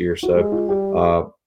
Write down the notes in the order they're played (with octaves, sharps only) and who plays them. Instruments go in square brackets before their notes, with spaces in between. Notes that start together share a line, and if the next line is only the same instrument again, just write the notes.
[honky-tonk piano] F#4
[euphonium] G#3 [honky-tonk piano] G4
[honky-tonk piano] F4
[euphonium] G3 [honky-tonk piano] G4